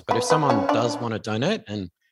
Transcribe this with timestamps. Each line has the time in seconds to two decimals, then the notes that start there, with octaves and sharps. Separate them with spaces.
0.11 B3 B4
0.30 B3 B4
0.50 C#4 C#5
0.69 D4 D5